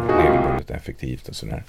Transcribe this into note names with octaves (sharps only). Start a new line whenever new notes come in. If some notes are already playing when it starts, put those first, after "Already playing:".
Already playing: A#2
D#4 F#4 G#4
F4 G4
C2